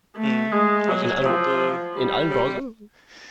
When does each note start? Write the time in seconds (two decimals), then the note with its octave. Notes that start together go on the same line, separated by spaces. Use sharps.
0.17 A3
0.53 G#3
0.89 F#3
1.25 F3
1.97 G3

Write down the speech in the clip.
Mhm. Also In ich allen- glaube, In allen Ähm, Browsern?